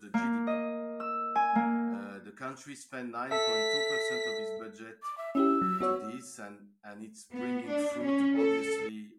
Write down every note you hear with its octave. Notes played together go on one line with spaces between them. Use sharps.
A#3
D#5
E6
G#5
A#3
A4 E5 B6
D6
E5
C#4 E4 G4 E6
F#3
B3 F#4 C#5
B3
D4
C#4
A4